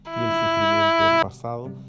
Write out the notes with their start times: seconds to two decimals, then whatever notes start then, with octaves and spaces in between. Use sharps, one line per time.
0.11 E4